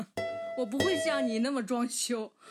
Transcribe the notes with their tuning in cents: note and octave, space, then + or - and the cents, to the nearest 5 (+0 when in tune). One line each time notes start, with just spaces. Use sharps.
E5 +25
E5 -30